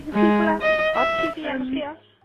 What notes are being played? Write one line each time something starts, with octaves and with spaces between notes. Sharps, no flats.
G#3
D#5
E5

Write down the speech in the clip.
fibula. Og tibia måske også.